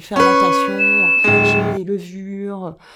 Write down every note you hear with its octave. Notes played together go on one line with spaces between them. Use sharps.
C#4 B4 C#6
E7
D1 G#3